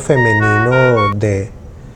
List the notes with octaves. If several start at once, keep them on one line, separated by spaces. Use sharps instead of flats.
A#5
F#4
A#4
C#6